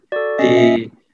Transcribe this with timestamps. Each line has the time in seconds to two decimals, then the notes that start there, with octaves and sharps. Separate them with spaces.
0.12 F#4 A4 D5
0.39 C#4 D#5
0.57 E5